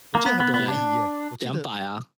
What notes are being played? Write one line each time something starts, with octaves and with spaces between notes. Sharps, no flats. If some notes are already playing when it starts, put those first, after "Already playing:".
A#3
B3
B3
B3
D4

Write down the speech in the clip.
我记得很便宜耶，我两百啊。